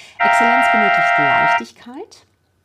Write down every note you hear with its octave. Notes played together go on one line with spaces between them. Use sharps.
E5 F5 G5 A#5